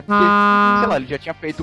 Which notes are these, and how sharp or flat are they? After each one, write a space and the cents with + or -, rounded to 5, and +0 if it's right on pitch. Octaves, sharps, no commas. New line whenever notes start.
G#3 -25